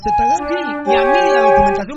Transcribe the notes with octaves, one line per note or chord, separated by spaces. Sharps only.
G#5
D4
G4 C#5 G#5